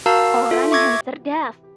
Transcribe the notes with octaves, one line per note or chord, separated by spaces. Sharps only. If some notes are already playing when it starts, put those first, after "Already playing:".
F#4 A#4 F5 A5 A#5 E6
F4 A4 E5
E5 C#6 D6 G#6 A#6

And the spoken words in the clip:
Orang yang cerdas